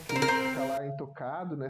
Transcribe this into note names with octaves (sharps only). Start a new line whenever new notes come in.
A#4
C4
A#4
C4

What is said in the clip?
Que ele fica lá intocado, né?